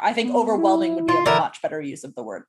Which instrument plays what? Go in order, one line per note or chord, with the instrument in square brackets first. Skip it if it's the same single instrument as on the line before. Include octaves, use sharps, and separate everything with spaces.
[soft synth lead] B3
E4
[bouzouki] F4
D3 E4 A#4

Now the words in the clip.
I think overwhelming would be a much better use of the word.